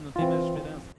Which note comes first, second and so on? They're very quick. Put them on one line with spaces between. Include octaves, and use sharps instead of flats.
F4 E3 C4